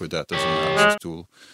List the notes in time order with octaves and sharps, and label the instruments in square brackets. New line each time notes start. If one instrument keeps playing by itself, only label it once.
[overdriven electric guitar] G4 C#5
[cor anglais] G#3